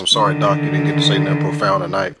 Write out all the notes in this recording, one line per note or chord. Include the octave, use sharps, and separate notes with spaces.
D3 D#3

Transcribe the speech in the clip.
I'm sorry, Doc, you didn't get to say nothing profound tonight.